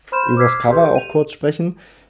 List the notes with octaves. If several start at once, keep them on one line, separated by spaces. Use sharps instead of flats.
C5 B5 C6 F6 G6 E7
D6 E6 F6 G#6 B6 C7
G4 A4 B4 C6 G6
D#7 F7